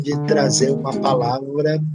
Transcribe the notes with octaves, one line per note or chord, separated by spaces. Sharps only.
D3
G#3 D#4
D#3
A#3 D#4 G#4
C3
F3 G#3 D#4 G4
D3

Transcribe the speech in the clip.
de trazer uma palavra